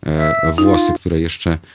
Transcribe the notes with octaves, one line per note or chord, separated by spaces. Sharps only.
E5
D#4 F4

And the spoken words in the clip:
włosy, które jeszcze,